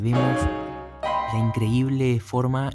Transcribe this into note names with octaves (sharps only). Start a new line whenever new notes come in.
C#3 F#3 C#4 D#4 G#4 C#5
D#5 G5 B5 C6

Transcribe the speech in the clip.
vemos la increíble forma